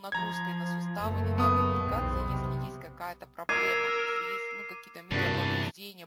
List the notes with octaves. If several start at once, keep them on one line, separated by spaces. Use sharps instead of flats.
F3 A#5 G#6
F#1 A3 A#3
B3 D#6
B1 E2 C4
C3 G3
A#4 D6 E6 G#6 C7 D#7
E2 G2 C3 A#3 D4 F#4 A5